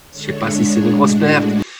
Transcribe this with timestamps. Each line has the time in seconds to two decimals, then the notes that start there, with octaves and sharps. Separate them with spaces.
0.10 D3 G#3 D4 A4 C#5
0.52 G#3 D4 G#4 C#5
0.92 A2 G#3 D4 F#4